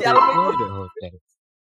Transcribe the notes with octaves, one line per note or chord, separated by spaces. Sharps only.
E6
C6
B5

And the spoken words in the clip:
Inisialmu iku. Hotel.